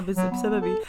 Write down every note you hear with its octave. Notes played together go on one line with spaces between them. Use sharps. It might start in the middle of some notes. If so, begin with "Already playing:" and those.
F#3
B3
A4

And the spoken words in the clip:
بس- بسببي.